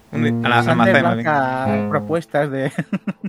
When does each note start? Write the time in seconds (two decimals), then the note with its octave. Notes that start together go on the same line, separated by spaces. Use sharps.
0.14 A#2 A#3
0.43 A#2 A#3
1.65 G#2 G#3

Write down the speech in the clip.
Un ala- almacén, propuestas de